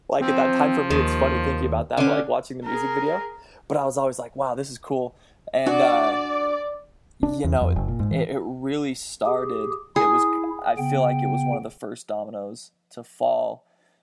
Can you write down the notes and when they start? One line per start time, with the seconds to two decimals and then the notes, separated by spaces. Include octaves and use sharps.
0.21 F3 C4
0.90 D#2 D#3
1.97 D3 C#4
2.64 G#4 A#4
5.66 D4 F#4 D5
7.23 D4
7.44 E2
7.61 F2
7.76 F#1
7.88 A#2
8.00 G#2
8.11 E3
9.25 G4 G#4
9.96 E4 G#4
10.78 C#3 B3 G5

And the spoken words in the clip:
Like at that time for me, it's funny thinking about that, but like watching the music video. But I was always like, wow, this is cool. And uh, you know, it, it really started. It was I feel like it was one of the first dominoes to fall